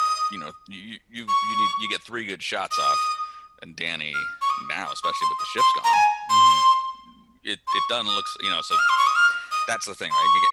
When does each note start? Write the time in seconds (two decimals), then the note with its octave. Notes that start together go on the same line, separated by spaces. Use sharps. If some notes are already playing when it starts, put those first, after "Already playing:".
Already playing: D#6
1.28 C#6
2.71 D#6
4.14 F6
4.41 C#6
4.50 D#6
4.86 D#6
5.03 C#6
5.21 C6
5.39 D#6
5.58 C6
5.84 A#5
5.93 G#5
6.30 C6
7.67 C6
7.73 C#6
8.08 D#6
8.43 D#6
8.71 D#6
8.79 F6
8.89 C6
8.98 C#6
9.07 D#6
9.15 F6
9.51 D#6
10.11 C6
10.22 C#6